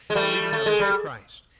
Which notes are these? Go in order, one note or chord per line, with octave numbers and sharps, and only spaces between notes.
G#3
G3 A3
A3
G#3
G3